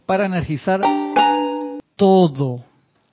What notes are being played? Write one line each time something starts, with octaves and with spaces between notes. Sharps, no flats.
D4 G4 A#5
B4 G#5 A#5